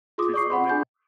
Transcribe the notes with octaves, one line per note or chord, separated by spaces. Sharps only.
F4 G#4 C6 D6 D#6
D5 C#6 C7
F#5 B5 C6
D4 G#4 G#5 G6